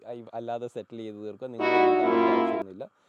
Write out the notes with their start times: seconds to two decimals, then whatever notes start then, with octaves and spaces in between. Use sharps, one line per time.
1.59 G3 D#4 E4 F#4
2.03 F#2 A#3 E4 F4